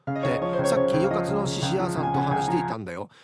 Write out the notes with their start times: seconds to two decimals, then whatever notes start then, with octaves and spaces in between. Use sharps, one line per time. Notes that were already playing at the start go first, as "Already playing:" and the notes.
0.07 C#3 F5
0.15 D#5
0.23 C#2 C#5
0.31 D#5
0.41 F3 C#5
0.53 C5
0.59 C#2 C#5
0.76 C#3 C#5
0.93 C#2
1.04 F5
1.10 F3 D#5
1.28 C#2
1.45 C#3
1.62 C#2
1.79 F3
1.97 C#2
2.03 G#5
2.14 C#3 F#5
2.31 C#2 G#5
2.48 F3 A#5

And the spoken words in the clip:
って、さっきよかつの獅子屋さんと話していたんだよ。